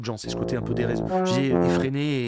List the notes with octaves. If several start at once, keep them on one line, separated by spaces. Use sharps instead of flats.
A#1
A1
F#3
F2